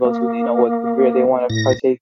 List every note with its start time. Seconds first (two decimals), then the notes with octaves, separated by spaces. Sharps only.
0.05 A#3
1.50 A2 A#6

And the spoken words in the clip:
go to. They know what career they want to partake